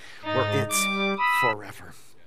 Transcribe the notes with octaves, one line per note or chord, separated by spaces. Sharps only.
G#2 D#4 A6
G3 D6
B5 D#6 E6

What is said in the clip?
where it's forever.